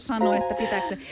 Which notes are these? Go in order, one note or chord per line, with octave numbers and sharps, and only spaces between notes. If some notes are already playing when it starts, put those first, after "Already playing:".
F#4 C5 F5 A#5
G#5
A#5